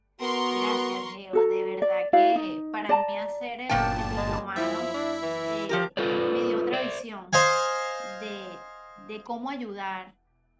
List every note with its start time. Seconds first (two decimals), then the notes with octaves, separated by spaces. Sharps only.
0.20 B3 F#4 A#4 C6 C#6
1.33 F#4 A4 A#5
1.82 D5
2.13 E4 F#4 D5 F5
2.36 D#4
2.89 D5 A5 A#5
3.69 G1 F#2 A#2 A#3 G5 A5
4.17 G#3
4.56 F3 E4 E5
4.94 D4
5.22 E3
5.69 F3 G4 A#4
5.97 F4 A4 B4 C5 D5
6.73 C5 D5
7.33 C5 D#5 F5 G#5